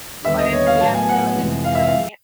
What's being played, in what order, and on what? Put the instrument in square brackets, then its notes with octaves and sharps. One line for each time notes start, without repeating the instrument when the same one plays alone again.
[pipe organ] D#2 D3 G3 B3 [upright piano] E5
[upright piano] D#5
C#5
F5
[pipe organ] A2 F#3 B3 [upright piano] A5
[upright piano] G#5
F#5
[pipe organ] F2 C3 E3 G#3
[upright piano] F5
E5
F5